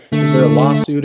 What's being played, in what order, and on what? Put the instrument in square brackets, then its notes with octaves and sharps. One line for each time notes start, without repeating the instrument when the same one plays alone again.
[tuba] D3 [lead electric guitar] A3